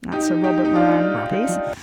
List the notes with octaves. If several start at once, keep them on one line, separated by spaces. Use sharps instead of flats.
D#4 G4
D#4 G4
D#4
D4 F4